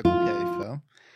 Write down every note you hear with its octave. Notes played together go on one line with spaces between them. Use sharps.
F4